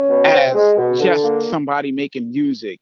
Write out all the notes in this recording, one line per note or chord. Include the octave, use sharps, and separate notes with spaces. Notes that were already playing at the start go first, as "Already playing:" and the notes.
Already playing: C#4
B2
C4
G#3
B2
D3
A#3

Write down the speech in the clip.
as just somebody making music.